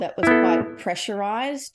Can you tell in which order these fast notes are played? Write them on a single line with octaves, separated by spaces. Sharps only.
E4 B3 A4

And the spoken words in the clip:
that was quite pressurized